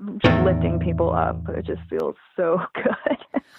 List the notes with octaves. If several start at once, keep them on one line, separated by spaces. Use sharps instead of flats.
E2 A2 D#3